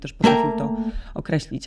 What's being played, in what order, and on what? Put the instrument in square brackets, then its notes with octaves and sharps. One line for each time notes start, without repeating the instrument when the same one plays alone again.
[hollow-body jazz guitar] A3 A#3 A#4 G5